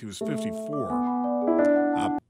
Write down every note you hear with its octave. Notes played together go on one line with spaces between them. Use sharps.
A3 E5
E5
E5
D6
B3 G#5
B5
D5
G#4
E4
D4 D5
F#5
A5